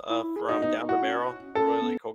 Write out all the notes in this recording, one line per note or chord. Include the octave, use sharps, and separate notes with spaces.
E4
E4
G#4
D#4 F#4
B3 D#4
D#4
E4 F#4
C#4
C#4 A4
B3